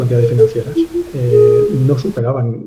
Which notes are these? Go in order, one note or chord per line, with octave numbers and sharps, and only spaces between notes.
A#4
A4
E4
F4
G#4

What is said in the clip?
de entidades financieras eh, no superaban